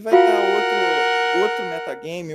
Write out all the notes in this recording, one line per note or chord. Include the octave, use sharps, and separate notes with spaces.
F4 F#4 A#4 F5 F#5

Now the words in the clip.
vai estar tá outro, outro metagame,